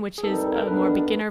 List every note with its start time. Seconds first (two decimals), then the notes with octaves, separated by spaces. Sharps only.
0.18 G#4
0.23 G2 D#3 G3 C4 D#4 A4
0.56 A#4
0.67 G2 D#3 G3 B3 D4 B4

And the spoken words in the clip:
which is a more beginner